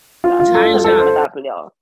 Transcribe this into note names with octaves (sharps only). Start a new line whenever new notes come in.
F4
F4
A4
A4
C5